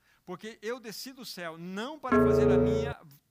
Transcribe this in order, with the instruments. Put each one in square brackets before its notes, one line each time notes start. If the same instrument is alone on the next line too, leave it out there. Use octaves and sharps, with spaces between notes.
[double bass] E2 C#3 [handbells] B3 [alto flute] G#4 [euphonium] A4